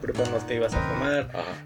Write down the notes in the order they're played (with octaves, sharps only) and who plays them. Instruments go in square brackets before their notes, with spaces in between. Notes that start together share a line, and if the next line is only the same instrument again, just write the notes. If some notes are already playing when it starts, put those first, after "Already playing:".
[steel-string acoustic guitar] A#2 D#3 F#5
[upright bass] E2 C#3 [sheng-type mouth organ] C4 A#4 B4 [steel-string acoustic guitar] D#4